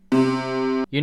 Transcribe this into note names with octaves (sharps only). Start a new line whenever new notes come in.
C3